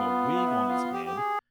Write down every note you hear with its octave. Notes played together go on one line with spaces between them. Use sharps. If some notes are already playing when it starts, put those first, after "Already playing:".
Already playing: B3 F4
F4
E4
F4
G4
G4
G#4